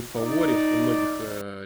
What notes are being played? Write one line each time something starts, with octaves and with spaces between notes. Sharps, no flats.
D#4 D5